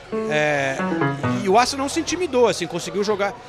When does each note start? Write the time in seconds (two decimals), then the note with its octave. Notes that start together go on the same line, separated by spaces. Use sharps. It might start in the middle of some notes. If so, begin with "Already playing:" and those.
0.12 A3
0.79 F#3
0.91 E3
1.01 C#3
1.23 B2